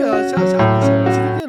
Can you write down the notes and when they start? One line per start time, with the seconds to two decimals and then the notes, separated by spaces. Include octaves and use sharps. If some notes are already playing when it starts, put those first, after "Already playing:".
Already playing: C#4
0.13 F#4
0.37 F#3
0.59 A2
0.82 C#4
1.06 F#4